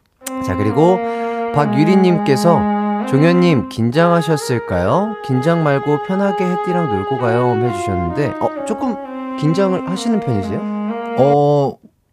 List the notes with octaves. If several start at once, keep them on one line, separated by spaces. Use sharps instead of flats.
C4
A#3
G#3
G#3
C4
G#4
A#4
G#4
G#4
G#4
F#4
F4
D#4
C#4
C4
A#3
G#3
A#3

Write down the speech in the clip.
자, 그리고 박유리님께서 종현님 긴장하셨을까요? 긴장 말고 편하게 햇띠랑 놀고 가요 해주셨는데, 어, 조금 긴장을 하시는 편이세요? 어,